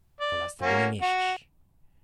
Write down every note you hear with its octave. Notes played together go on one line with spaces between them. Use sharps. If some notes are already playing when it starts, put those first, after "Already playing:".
D5
A#3 C#4 F#4
F#4